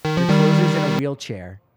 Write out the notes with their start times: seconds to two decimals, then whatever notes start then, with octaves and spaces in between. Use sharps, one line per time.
0.05 D#3
0.17 F3
0.29 D#3 G3